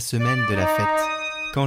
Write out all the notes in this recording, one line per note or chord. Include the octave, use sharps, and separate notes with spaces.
D5
D#4
D#6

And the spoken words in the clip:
semaine de la fête, quand